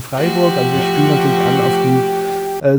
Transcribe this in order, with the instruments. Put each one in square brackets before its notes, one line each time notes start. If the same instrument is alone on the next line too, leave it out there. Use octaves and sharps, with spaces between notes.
[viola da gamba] F3 A3 F#4 [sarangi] G4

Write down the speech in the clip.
Freiburg. Also ich spiele natürlich an auf die äh,